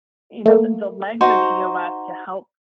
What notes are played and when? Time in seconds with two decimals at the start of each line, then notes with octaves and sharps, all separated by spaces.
0.46 A3 A#3
1.21 D#4 F#4 C5